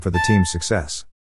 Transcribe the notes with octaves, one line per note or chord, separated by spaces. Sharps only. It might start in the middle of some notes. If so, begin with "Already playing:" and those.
A5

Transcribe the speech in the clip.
for the team's success.